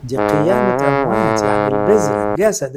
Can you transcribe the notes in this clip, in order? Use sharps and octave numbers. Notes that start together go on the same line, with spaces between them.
G#2
B2
C#3
A2
G#2
G#2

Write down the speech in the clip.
دي قيامة أموات. يعني البذرة الجسد